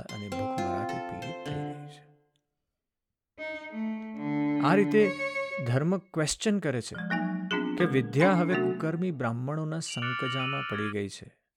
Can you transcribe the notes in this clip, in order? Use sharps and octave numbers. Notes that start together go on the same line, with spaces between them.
C6
C4
F4
A4
C5
D3
D#4
A3
D3
C#5
F3 G#3
F#3 A#3 D#4 G#5
B3 C4 D4 F4 G#4
D3 G#3 A#4
C#4 D4 A4 G#5
C3 F#3 A3 B3 F#4
D7 F7 F#7
D6 F6 F#6 A6 C#7 D7
A#6 C#7 F7 F#7
E6 D#7 F7
D6 F6 G#6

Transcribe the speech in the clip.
અને ભૂખમરાથી પીડિત થઈ રહી છે? આ રીતે ધર્મ ક્વેશ્ચન કરે છે કે વિદ્યા હવે કુકર્મી બ્રાહ્મણોના સંકજામાં પડી ગઈ છે